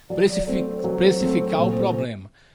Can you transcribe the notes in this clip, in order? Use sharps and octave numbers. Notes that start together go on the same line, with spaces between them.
F#3 D5
A3 C4 C5
F#3 C5
A3 C4
A#2